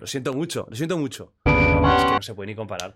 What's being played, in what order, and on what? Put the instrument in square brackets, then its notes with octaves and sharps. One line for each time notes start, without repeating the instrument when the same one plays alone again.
[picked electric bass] G1 D#2 C#3 [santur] B3 D4 [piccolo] D7
[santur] C#4 [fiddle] G4 F#5 [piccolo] C6